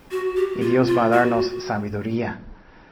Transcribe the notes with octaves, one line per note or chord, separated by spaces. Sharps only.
F#4
G4
F4
F4
F#4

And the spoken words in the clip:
Y Dios va a darnos sabiduría.